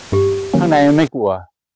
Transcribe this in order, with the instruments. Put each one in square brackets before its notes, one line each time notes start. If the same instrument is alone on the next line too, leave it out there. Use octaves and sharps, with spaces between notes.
[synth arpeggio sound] G2 [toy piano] G4
[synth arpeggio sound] D#3 F#3 A#3 C#4